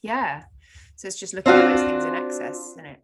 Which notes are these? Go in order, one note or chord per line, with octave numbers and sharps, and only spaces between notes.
C4 D4 F4 F#4